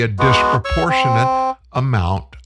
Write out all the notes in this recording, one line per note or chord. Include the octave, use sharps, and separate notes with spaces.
G#3 B3 F#4
C#5 C#6 E6
C4